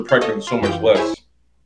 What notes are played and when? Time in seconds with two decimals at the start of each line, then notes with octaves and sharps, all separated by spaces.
0.09 F5
0.21 A4 C#5 D#5
0.47 F4
0.62 F#2 E3 F4 G4 G5 G6
0.95 E4 G#4 C5 C#5 E5 G#5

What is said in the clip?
practicing so much less